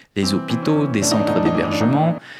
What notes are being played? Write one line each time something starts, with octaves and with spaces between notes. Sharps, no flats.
E3 C4
E3 C4
C#4
E3
A2 D4
D#4
D4
A2 D#4
D4
D#4
E3 D4
D#4
D4
A#2 D#4
D4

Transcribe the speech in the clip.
les hôpitaux, des centres d'hébergement.